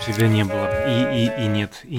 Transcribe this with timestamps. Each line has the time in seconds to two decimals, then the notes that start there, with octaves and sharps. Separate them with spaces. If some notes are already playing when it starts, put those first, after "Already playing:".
Already playing: G#3 D5
0.48 G#3 C#5
1.26 A3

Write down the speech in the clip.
тебя не было, и, и, и нет, и